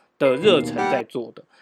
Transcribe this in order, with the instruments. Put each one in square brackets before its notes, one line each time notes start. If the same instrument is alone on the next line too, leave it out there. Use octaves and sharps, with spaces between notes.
[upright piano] B4 C7
D#2 B2 A#3
[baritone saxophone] G3 [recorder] F#5 [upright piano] G5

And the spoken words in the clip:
的热忱在做的。